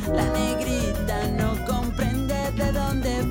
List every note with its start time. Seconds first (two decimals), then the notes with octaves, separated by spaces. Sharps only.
0.05 D#4 G4 B4 D#5
0.71 C#5
0.80 D5
1.06 F#5
1.31 F5